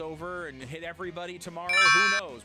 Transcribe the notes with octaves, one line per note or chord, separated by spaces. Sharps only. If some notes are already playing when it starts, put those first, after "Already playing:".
C#6 E6 G6 A6 D7